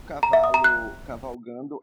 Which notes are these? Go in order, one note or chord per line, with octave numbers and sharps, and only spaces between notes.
A#5
E5
D#6
A#5
F#6